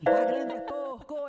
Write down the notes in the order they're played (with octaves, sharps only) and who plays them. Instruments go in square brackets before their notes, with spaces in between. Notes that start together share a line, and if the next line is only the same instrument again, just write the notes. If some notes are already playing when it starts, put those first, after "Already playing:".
[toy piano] E4 B4 C5 D5 E5 F5